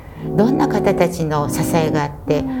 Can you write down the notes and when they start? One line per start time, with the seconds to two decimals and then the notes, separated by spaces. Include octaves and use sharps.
0.18 D#3 A3 C4 F#4
1.34 A#2 F#3 C4 D#4